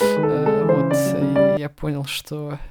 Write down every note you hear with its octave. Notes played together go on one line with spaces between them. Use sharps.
G#3 B4
D#3
A4
C3
G#3 A4
E3
C5
C#3
C#3 D5
F#3
C#3
G3 D5